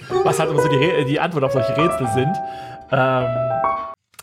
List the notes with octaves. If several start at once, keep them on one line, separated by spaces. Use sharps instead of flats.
F#4
G4
A#4
B4
B4
C#5
E5
D6
E5
G5
G5
E5
E5
G5
C#6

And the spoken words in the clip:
was halt immer so die, Rä- die Antwort auf solche Rätsel sind, ähm,